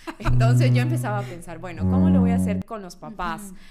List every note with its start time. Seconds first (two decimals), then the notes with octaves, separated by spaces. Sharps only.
0.20 B2
1.79 F#2